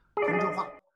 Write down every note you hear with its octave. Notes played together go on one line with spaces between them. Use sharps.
G#4
D5
D4
G#4
D#5